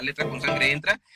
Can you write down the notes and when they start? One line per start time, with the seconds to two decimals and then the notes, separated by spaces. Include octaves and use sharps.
0.20 C#2 G#3
0.48 E4 G4 D5 E5 F5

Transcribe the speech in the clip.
letra con sangre entra,